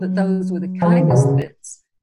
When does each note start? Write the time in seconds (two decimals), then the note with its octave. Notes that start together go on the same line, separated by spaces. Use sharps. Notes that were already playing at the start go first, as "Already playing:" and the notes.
Already playing: F#3
0.82 F3
1.00 D#3
1.10 B2
1.17 C#3